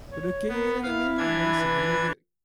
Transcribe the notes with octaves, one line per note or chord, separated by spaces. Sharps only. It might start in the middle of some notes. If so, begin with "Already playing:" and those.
C#5
B3 A#4
E4 F5
E3 D4 G#6
B4